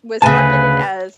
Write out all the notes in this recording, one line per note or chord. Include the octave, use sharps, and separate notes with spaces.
D2 C#3 B4 G#5 A5